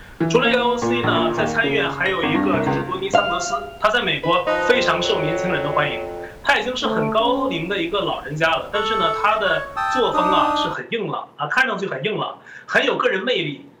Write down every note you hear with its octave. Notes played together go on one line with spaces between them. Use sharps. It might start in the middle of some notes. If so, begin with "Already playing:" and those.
E3
A#3
A#2
A#1
A#2
D#2
C#3
A#6
G#1
G2
C2
C#2
F5
B4
F3 D#4 B4 C5 D#5
F2 F3
F#3
A3
C#4
A4 C#6
D#5
C#5
G5 A5 D#6 E6
D4 D#4 D#6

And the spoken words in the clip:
除了 AOC 呢，在参议院还有一个就是伯尼桑德斯，他在美国非常受年轻人的欢迎。他已经是很高龄的一个老人家了，但是呢，他的作风啊是很硬朗啊，看上去很硬朗，很有个人魅力。